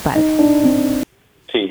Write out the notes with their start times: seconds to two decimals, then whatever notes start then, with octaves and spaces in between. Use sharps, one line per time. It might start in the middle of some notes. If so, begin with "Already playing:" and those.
0.15 D#4
0.39 D4
0.64 C4